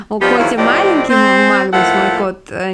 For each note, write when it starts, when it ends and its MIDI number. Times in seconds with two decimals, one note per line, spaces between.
0.22 0.36 53
0.22 0.36 59
0.22 0.36 62
0.22 0.36 63
0.22 0.36 67
0.38 0.50 40
0.38 0.50 51
0.38 0.50 53
0.38 0.50 54
0.38 0.50 64
0.38 0.50 77
0.57 1.04 45
0.57 1.04 53
0.57 1.04 60
0.57 1.04 67
0.57 1.04 74
0.57 1.04 75
1.11 1.63 60
1.11 1.63 72
1.73 2.20 45
1.73 2.20 53
1.73 2.20 58
1.73 2.20 69
1.73 2.20 76
1.73 2.20 78